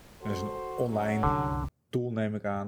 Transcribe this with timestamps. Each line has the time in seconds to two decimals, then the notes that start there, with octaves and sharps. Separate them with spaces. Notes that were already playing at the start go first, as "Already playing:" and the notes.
0.21 F#4 A4 C5
0.86 F#3 G3 C#4
1.23 C2 F#2 D3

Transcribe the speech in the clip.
dat is een online tool, neem ik aan.